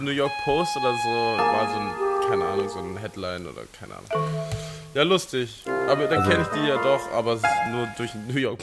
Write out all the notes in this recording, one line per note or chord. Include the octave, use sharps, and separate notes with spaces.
G#5
A#3 G#4 A5
G4
D#3 A4 E5
C2 F4 F5
D#5
F#5 E6
G3 G#3 G4 B4 C5 D#5
A3 D#5
F4 A#4 D5 B5 C6 F6
F5 G#5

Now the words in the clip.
New York Post oder so? War so ein, keine Ahnung, so ein Headline oder keine Ahnung. Ja, lustig. Aber dann Also- kenne ich die ja doch, aber es ist nur durch New York